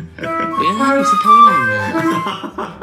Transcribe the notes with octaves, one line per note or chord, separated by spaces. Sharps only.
E4
C#6
C#4
D#6
D6
C5
A5
E4
C6